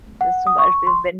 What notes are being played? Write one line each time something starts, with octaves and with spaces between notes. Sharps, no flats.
F#5
D#6
C#6
C6